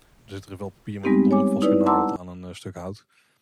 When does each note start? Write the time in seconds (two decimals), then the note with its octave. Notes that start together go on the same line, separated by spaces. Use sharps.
1.03 G3 G#3 B3 C4 D#4 G4
1.31 C#5 G#5 D6
1.62 D#4 E4 B4 D5
1.86 F#5 A5 A#5 C6 D6 E6